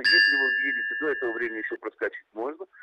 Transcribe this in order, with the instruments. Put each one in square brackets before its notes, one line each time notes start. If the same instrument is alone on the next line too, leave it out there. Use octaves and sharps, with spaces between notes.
[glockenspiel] G#6 A6 F7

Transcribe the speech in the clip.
Если вы едете до этого времени, еще проскочить можно.